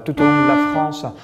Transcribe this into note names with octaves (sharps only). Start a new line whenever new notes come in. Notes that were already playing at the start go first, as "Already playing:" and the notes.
D4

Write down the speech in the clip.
tout au long de la France